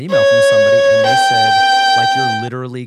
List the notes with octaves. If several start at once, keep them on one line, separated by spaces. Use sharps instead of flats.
C#5
G5